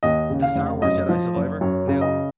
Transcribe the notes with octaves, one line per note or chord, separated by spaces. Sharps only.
D#2 D#5
C#3
F5
F1
F#2 D#5
F3
F#1
F#2 C#5
C#3
D#5